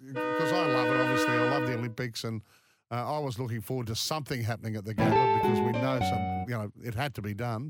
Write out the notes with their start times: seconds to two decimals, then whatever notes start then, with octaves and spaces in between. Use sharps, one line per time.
0.15 D#4 B4
4.98 B2 E3 A3 C#4 E4 G5
5.12 G4 A4 A5
5.43 G#3 F#4
5.74 C4 D5
6.01 F#2 F#5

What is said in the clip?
because I love it, obviously, I love the Olympics, and uh, I was looking forward to something happening at the Gabba because we know some, you know, it had to be done.